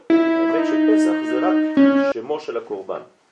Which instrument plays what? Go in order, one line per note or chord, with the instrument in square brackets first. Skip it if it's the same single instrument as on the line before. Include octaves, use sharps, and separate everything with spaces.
[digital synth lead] E4
D#4
C#4